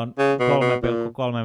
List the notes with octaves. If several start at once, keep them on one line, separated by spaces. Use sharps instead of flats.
C#3
B2
B2
A#2